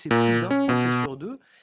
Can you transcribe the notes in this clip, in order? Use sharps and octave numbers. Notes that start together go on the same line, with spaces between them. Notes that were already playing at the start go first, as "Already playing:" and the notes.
A#2
C#4
B2